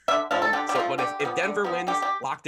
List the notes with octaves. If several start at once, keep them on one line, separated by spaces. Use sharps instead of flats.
D3 E5
F3 A3 F5
A4
D3 G4
G4
F3 A3 F4
D3 G4
F3
B3
D3
F3 B3
D3 G4
G4